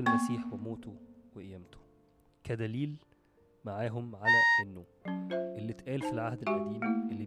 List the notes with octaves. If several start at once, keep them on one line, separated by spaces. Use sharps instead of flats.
A#3 B3 C#6
A#5
F#3 C#4
F4 C5 E5
D#4 C5 A5
G#3 F#4 G4 E5 G#5 C#6
A3 A#3 E4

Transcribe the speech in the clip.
المسيح وموته وقيامته كدليل معاهم على إنه اللي اتقال في العهد القديم اللي